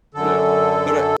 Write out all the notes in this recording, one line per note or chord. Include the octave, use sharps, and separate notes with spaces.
F#2 D3 A4